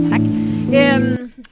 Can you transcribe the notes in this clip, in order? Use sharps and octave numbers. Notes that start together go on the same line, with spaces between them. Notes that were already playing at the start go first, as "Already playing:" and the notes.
Already playing: E3 D4
A2
A2
E3
E3 B3
A2